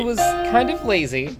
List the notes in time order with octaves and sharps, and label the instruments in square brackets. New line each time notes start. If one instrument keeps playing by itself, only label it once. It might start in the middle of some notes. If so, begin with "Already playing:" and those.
[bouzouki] F4 D#5 G5